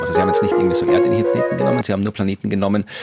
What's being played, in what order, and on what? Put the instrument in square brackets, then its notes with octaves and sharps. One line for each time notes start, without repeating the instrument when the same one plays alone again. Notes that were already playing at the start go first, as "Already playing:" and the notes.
Already playing: [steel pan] B4
[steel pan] G#4 [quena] C#5
[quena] A#4
[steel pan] F4 [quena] A#4
[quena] B4
[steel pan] F4 [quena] C#5
[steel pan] B4 [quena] C#5
[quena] D#5
C#5
[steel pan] G#4 [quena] C#5